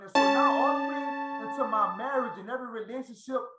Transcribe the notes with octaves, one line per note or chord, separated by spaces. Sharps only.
C#4 A5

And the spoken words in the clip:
And so now all the way into my marriage and every relationship